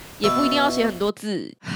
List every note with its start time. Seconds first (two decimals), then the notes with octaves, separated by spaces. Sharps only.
0.24 B2 B4 E5 A5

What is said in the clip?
也不一定要写很多字，